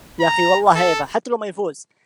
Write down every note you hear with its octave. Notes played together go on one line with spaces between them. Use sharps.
A#5
A4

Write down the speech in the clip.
يا أخي والله هيبة حتى لو ما يفوز